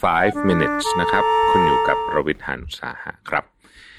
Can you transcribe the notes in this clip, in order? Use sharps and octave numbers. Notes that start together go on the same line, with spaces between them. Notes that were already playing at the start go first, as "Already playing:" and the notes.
F#5
D4
A4 A#5 D6